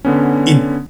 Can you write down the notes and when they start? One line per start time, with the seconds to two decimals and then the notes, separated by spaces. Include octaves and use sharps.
0.05 D3 B3 C#4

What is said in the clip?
it